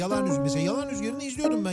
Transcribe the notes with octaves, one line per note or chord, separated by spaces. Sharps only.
C4
C#4
D#4